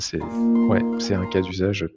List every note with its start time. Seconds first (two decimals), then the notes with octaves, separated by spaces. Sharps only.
0.20 A#2 A#3 D#4 C6
0.55 C6
0.62 A#5
0.92 F5
1.03 G#5
1.18 C6
1.23 A#5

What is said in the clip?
c'est, ouais, c'est un cas d'usage